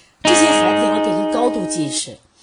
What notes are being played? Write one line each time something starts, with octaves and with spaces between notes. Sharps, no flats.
D#4 G#4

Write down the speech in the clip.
这些孩子将会变成高度近视，